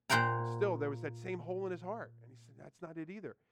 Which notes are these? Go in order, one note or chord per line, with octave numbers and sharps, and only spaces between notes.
A#2 C5 F#5 G5 A#5